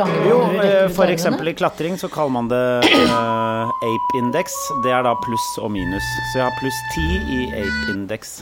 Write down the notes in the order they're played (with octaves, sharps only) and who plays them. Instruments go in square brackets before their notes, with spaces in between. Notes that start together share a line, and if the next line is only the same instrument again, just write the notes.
[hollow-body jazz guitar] F#3 G#3 G#4 C#5
[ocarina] D#6
B5
C6
B5
C#5
C#6
B5
[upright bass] B1 [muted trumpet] A5
[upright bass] D2
[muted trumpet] B4